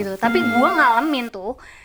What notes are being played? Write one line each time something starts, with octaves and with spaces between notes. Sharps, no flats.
A#3 B3 G#4 F5
F#5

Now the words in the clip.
gitu. Tapi gue ngalamin tuh